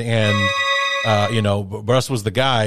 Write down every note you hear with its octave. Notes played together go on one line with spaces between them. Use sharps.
C#5 D#6 B6